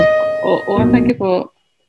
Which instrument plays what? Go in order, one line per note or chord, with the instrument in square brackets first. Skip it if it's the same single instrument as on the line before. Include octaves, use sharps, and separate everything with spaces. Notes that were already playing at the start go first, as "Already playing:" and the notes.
Already playing: [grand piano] D#5
[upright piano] B1 A#2 A#3